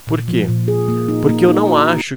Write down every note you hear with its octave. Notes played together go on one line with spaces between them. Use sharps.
A#2
F3
A#2
G#4
A#3
D#4
A#3
D#4
F#4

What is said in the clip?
Por quê? Porque eu não acho